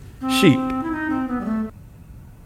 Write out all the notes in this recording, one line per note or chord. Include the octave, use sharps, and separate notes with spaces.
C4
E4
D#4
C4
B3
G3
A3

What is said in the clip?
Sheep.